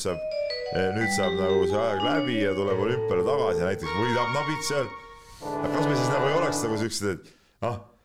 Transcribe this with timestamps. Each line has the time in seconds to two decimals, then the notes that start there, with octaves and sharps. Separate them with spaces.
0.09 D#5
0.31 D5
0.50 B4
0.66 F#5
1.01 G3
1.23 G4
1.50 G4
1.70 G#5
2.00 D4
2.15 C#5
2.68 A2 A#4
3.84 A#4 C#6
5.42 G#2 D3 E3 D4 G#4 B4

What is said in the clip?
saab, nüüd saab nagu see aeg läbi ja tuleb olümpiale tagasi, näiteks võidab Nabit seal. No kas me siis nagu ei oleks nagu siuksed, et ah,